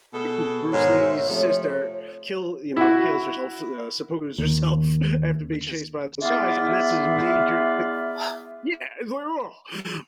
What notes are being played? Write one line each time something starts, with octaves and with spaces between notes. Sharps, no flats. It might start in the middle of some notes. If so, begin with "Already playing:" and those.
B2 G#4 A4
G#2 B2 D#3 C#5
C5 E5
C3 F3 A3
E4 F#4
D#2
G#3 B3 E4 F4 D5 E5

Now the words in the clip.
Bruce Lee's sister kill you know kills herself, uh, seppukus herself after being Which chased by those so guys, and that's his major. Yeah, it's like, oh.